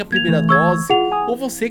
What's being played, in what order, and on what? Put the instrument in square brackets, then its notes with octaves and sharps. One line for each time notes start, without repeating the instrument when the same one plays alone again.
[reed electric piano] A#3 [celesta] G#6 F7
[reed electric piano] E3 A3
[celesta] C#6 E6 G#6
[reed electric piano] F4 [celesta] G#4 F#5 F7
[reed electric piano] G#5 D#6